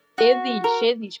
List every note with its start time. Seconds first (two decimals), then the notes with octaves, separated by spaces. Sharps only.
0.18 F#4
0.64 A#4